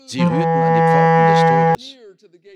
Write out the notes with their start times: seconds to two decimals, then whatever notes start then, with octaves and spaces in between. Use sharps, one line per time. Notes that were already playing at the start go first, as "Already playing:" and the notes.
0.19 F3
0.30 E3